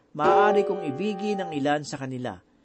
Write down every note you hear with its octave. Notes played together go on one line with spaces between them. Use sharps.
F#4 G#4 D5 G5